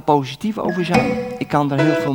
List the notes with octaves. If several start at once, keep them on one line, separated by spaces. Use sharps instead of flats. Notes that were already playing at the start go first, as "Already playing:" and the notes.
G#3 G#6
B3
D#4 E4 B4 E5